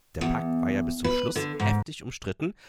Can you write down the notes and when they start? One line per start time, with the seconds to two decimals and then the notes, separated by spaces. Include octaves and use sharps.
0.21 E2
1.04 B4
1.35 D3
1.60 G#2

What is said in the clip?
Der Pakt war ja bis zum Schluss heftig umstritten,